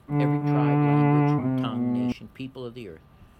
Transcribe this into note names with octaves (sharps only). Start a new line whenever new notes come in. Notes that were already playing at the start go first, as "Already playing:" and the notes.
D3
D3
C3
B2